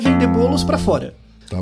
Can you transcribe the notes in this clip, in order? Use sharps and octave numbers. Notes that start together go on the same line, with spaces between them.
F2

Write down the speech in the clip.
vender bolos pra fora. Tá